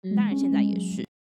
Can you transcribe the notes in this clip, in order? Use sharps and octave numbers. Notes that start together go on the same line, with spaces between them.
G#3
C#4
G#3
F#3